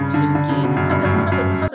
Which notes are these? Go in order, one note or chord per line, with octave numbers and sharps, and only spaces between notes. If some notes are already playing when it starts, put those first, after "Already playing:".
Already playing: G2 C#3
D3
D3
C#3
B2
F#2
G2
F#2
A2
G2
F#2